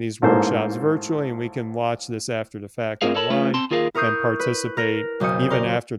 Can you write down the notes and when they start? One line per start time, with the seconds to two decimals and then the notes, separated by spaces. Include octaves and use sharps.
0.22 A1 G#2 A#3 A4 C5
3.02 A3 C4 F4 G#4 A#4 F5
3.15 A4 A#4 C#5 A5 B5
3.30 A3 C#4 F4 G#4 B4
3.54 C4 A5 C6
3.71 D#2 F4 G#4 A#4 F5
3.95 E4 A#4 C#6 D#6 G6 C7
4.40 B4
4.77 A#4 A#6
5.20 F#1 B1 C5 D#6 C#7
5.50 A#4 D5 C6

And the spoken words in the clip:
these workshops virtually and we can watch this after the fact online and participate even after